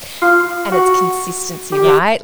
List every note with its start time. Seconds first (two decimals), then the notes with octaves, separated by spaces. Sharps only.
0.22 F4
0.72 F#4
1.72 G4